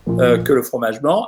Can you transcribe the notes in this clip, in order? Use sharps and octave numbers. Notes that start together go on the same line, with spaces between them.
A#2 F3 A#3 F4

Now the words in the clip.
que le fromage blanc.